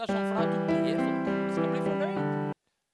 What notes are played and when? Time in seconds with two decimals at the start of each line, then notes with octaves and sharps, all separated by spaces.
0.09 G3
0.38 E3
0.68 E4
0.98 C4
1.27 G3
1.57 E3
1.86 G3
2.16 D3